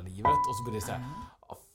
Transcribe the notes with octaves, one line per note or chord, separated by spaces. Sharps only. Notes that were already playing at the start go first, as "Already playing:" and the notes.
B5